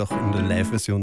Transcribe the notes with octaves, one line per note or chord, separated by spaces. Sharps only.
E3 F#3 G#3 C#4 E4 G#4
A3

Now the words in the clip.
auch in der Live-Version